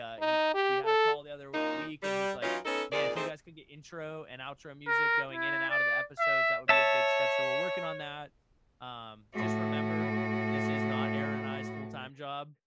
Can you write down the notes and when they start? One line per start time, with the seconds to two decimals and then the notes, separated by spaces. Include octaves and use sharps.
0.20 D#4
0.54 G4
0.84 A4
1.54 F#2 A#2 A#3 D#4
2.03 G3
2.43 E3 F#3 C#4 D#4 F4
2.65 B3 C#4 D#4 A4
2.92 F2 A#2 D#3 G#4 D5
3.16 A3 C4 D#4 G#4 A4 C5
4.88 A#4
5.32 E4
5.70 D5
6.20 E5
6.69 C#5 E5 A5
9.35 A2 F#4